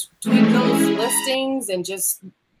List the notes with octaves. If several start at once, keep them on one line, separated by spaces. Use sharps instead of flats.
E3 G#3 A3 C4 C#4
G#3 C#4 E4 G#4
A#5 B5